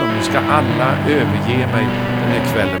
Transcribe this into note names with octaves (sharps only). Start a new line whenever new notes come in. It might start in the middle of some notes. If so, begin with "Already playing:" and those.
Already playing: E4
F#3
G2
G2
D3
G2
D3
G2
B2
B2
G3
B2
E2 C#4
E2